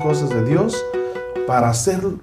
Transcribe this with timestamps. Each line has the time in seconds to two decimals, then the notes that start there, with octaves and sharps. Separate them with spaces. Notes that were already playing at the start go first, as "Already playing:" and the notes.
Already playing: B4 F#5 A5
0.10 F#4
0.30 B4
0.51 F#4
0.73 B4
0.93 F#4
1.15 B4
1.35 F#4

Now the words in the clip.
cosas de Dios para hacer,